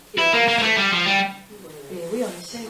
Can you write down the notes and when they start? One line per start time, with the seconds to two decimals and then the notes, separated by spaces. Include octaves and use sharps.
0.19 E4
0.34 A#3
0.48 A#3
0.58 A#3
0.62 A3
0.77 G3
0.91 F3
1.06 G3